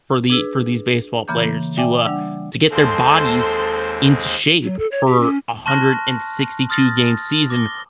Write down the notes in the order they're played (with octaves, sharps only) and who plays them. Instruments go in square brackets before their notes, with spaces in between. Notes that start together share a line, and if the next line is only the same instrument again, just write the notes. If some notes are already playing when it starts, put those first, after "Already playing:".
[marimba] D4 G#4 B4 E6
C#3 E3 A#3 B5 D6 G6
D5 E5 G5 G#5 D6
G3 D4 F#5 E6
[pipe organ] D#2 G#3 C4 [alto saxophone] A4 [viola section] C5 A5 C6
[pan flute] F#3
A4
C#5
G4
C#4
[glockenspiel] A5 C6 C#6 F6 F#6 A#6
C6 D#6 F6 A6 A#6
D6 A#6 G7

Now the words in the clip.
for the for these baseball players to uh to get their bodies into shape for a 162 game season